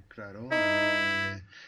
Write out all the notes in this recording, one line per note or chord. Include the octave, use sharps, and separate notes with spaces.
D#4 E4